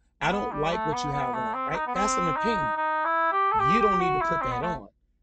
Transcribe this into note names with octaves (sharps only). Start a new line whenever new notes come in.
A3
B3
G3
A3
B3
B3
A3
C4
C4
D#4
B3
C4
D#4
D#4
E4
G4
A4
G4
G4
F#4
E4
C4
B3
A3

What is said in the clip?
I don't like what you have on, right? That's an opinion. You don't need to put that on.